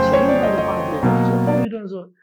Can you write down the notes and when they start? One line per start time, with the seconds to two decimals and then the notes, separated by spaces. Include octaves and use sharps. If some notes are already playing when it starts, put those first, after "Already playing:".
Already playing: F2 C#3 F#3 A3 C5 G5 G#5
0.13 C#5
0.28 D5
0.43 D#5
0.58 D#5
1.03 B2 F#3 A#3
1.47 D5